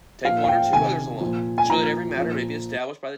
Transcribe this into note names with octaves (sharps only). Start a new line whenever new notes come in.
A#2 F3 F5
F5
G5
C3 D#3 G#5
A#2 F3
G#5
A#2 F3 A#5
A#2 F3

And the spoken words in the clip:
take one or two others along, so that every matter may be established by the